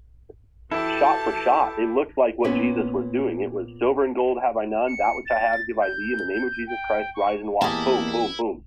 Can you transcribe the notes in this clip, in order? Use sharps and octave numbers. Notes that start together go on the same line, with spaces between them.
E3 E4 F#4 G4 A4 A5
A#2 B3 C#4
C#7
A6
G6
G5
C#6
E2 A#3 E4 G4 D#5 G#5 A5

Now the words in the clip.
shot for shot they looked like what Jesus was doing. It was silver and gold have I none that which I have give I thee in the name of Jesus Christ rise and walk. Boom boom boom.